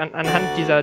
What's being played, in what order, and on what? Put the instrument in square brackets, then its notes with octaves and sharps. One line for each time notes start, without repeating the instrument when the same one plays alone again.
[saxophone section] D2 [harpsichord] F#4 D5